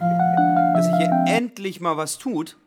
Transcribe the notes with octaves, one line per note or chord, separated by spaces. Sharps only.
F3 F5
F#5
D4 F#5
F5
F3 E5
F5
C4 G5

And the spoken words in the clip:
Dass sich hier endlich mal was tut?